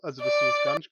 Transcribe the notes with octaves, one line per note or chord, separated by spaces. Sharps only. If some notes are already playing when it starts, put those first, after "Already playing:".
D5